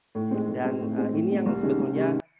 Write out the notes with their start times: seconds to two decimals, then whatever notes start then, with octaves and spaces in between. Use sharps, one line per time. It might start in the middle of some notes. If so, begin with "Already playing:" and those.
0.15 A2
0.31 G#3 C4
0.48 A2
0.64 G#3 C4
0.81 A2
0.98 G#3 C4
1.13 A2
1.30 G#3 C4
1.46 C2
1.63 C3 D#3 G#3 C#4
1.79 C2
1.96 C3 D#3 G#3 C#4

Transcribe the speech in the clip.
Dan ini yang sebetulnya